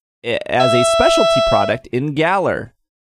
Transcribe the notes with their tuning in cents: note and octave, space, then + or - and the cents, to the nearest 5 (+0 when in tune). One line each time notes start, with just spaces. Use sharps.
E5 +10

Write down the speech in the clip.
as a specialty product in Galar.